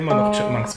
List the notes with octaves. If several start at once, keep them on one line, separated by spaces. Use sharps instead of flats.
G#3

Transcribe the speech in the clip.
immer noch Chipmunks